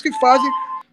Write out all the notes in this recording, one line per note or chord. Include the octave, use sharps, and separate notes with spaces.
A5
C6